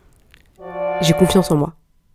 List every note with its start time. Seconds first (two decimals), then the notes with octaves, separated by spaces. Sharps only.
0.60 F3 F#4 D5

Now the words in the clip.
j'ai confiance en moi.